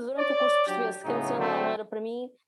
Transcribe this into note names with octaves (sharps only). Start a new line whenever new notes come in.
C#5 D5
F#3 D4 G4
A2 C#3 F#3 B3 D#4
D3 F#3 A3 C4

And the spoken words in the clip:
durante o curso percebesse que a medicina legal não era para mim,